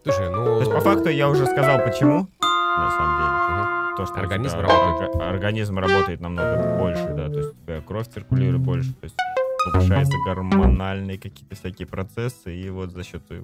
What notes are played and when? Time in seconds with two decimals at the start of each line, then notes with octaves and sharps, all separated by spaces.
0.09 C#5
0.34 D6
0.46 A4
0.71 A#4
0.85 E4
1.34 F#4
1.46 F#5
1.63 E5
1.79 C5
2.03 D4
2.43 F4 F5 C6 D#6
4.68 E4 C5 B5
5.85 G4
6.38 A#2 A#4 D#5 F6
6.55 B2 F3 A3
6.94 F3 F4
7.10 D3
7.32 A4
8.32 C3
9.19 F#5
9.37 C5
9.59 D#6
9.74 F#2
9.96 C#3
10.11 B5
10.52 G3
10.63 B1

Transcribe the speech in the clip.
Слушай, ну... То есть, по факту, я уже сказал, почему, на самом деле. Мгм. То, что Организм тебя работает. орга- организм работает намного больше, да, то есть у тебя кровь циркулирует больше, то есть повышаются гормональные какие-то всякие процессы, и вот за счет